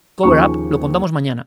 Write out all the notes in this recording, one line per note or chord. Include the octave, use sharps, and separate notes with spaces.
D#2 C#3 F3 A#3 C#4 C#6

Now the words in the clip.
Cover Up, lo contamos mañana.